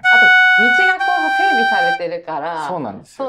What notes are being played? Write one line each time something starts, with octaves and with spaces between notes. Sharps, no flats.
F#5
G5